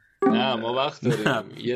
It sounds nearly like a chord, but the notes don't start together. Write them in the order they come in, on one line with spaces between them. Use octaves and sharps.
G4 C4 A3